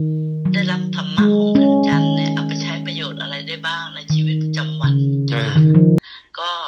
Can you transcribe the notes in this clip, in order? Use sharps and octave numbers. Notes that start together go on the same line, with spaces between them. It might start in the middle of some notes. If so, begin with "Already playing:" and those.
Already playing: D#3
F#3
G#3
C#4
D#3
D#3
C#3
D#3
F3